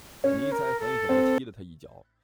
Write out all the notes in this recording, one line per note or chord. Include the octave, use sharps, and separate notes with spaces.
C#4 C#5
A#4
A4
C4